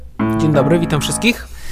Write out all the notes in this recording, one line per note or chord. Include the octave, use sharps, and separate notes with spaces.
A2
A1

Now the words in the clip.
Dzień dobry, witam wszystkich.